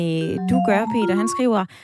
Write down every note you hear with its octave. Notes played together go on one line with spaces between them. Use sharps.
G4
F#3
F5
A3
A#5
F4
C#6